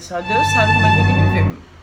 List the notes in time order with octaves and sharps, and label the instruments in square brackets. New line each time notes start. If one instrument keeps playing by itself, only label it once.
[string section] G1 F#2 D#3 F#3 A5